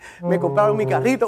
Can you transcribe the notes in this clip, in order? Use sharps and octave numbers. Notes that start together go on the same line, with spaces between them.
F3
C#3
C#3
C3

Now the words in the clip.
me compraron mi carrito.